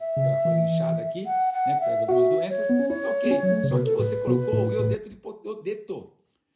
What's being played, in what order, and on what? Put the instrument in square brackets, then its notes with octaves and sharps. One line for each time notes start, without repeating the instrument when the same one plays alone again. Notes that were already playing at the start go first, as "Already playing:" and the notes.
Already playing: [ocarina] E5
[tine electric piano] C#3
E3
[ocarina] F#5
F#5
E5
[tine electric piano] F#4 [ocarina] E5 F#5
[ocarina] C#5
[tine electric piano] B3
C#4
[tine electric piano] E4 [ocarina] C#5
[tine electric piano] B3
C#4
F#3
A3
C#3
[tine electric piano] B2 [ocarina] B4
[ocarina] A4
[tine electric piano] A2 [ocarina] B4
[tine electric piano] B2
A2
A2